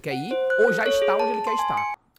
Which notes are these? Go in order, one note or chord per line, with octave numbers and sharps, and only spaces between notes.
F#5
C5
F#6
A4
C#5
G#4
A5
A5
C6
G#5
C#7